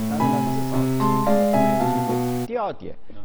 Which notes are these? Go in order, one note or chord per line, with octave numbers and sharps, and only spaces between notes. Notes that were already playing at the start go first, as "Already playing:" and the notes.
Already playing: A2
C3 G#5 B5
C3
C3
G#3 A5 C6
G#3 D5 F5
C3 E5 G#5
B2 F5 A5
B2